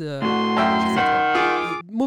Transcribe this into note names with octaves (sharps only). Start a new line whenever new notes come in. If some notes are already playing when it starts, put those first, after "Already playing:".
A2 D3 F#4 C6
F#2 E5 G5
D#3 F#5
F4 G#4 D6